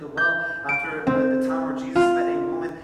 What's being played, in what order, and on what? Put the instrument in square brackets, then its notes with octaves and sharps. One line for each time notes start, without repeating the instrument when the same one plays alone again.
[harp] G6
D7
C4
F4